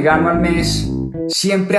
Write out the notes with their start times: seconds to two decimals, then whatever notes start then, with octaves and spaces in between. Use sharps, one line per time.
0.11 F2
0.34 B1
0.57 G#1
0.84 C2
1.14 E3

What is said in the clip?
gano al mes? Siempre